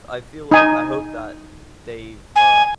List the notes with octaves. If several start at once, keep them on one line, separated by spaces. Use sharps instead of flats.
D#4 G#5
G#5